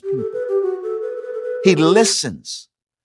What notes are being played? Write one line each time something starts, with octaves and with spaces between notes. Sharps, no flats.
G4
A4
B4
G4
F#4
A4
B4
A4
B4
A4
B4
A4
F#4
G4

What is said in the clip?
people. He listens